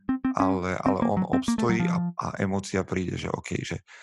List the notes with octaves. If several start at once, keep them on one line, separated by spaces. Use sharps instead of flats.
C4
C4
C#4
C4
A#3
F#3
C4
A#3
A3
F#3
F3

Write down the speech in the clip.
ale, ale on obstojí a, a emocia príde, že OK, že